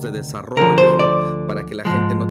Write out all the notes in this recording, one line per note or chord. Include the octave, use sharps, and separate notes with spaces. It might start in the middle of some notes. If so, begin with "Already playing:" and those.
Already playing: D2 C3 D#3
D2 D3 F3 A#4
C5
D5
G#2 F3 G#3